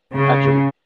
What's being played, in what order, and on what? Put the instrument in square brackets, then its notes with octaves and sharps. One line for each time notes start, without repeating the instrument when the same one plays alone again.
[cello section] C#3